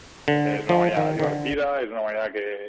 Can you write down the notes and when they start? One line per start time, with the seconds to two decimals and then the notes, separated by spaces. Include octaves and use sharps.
0.28 D3
0.69 F3
0.97 D#3
1.20 D#3
1.24 D3